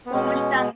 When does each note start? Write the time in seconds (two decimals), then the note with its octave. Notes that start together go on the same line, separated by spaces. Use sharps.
0.06 B3
0.13 B2 G#3 C#4